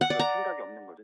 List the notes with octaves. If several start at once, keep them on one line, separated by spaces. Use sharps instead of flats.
F#5
D5
A#5